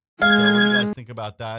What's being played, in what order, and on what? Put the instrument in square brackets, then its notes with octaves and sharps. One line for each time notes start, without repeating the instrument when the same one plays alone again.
[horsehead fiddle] G#3 [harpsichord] F5 [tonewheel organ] G#6